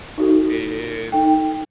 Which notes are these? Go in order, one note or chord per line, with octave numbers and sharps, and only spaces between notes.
D#4 F#4 A4
D#4 A4 G5